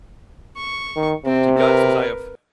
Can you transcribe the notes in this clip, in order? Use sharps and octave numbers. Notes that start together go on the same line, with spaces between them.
C#6
D#3
C3 C4
A#4 B4